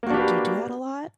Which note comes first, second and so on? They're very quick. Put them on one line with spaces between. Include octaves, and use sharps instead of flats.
A#3 F#4 D4 G4 B4